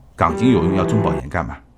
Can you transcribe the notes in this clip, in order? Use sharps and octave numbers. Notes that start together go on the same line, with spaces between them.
G3
F3
E3
D#3
E3
F3
F#3